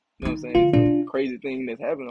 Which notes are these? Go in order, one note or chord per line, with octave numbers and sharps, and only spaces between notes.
D#3 D#4
D3 F3 F4
A#2 D4 F4
C#4